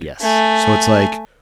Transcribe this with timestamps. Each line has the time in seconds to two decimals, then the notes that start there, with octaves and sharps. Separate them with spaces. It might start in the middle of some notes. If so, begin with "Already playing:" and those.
0.21 A3 G#5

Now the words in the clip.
Yes. So it's like